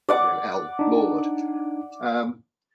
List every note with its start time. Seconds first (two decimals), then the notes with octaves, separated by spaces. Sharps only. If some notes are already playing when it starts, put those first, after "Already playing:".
0.09 D5 F#5 D6
0.79 D4 D#4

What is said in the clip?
you know, El Lord. Um,